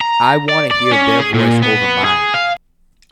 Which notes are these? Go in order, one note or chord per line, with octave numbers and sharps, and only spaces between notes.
A#5
D5
D5
C#4
G#4
A#2
B3
G#4
F5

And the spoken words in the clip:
I want to hear their voice over mine.